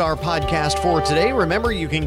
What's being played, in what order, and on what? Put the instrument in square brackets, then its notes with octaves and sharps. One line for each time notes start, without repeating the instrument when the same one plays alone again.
[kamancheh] G4 D5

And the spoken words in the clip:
our podcast for today. Remember, you can